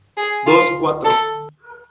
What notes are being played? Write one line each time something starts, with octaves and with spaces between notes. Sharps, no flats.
G#4
F4
A4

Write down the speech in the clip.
2.4.